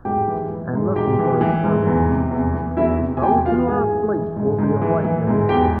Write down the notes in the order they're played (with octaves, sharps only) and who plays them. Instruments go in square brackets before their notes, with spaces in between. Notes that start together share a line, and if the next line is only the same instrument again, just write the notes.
[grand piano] G#2 G4 G5
E3
E3
G#2
G#2 G4 G5
E3
E3
G#2
E2
C3
E2
E3
E2 E4 E5
C3
G#5
E2 G4 G5
E3 F4 F5
G#2 G#4 G#5
E3
E3
G#2
G#2
E3
E3
G#2
E2 G4 G5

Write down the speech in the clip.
and looking for His coming. Those who are asleep will be awakened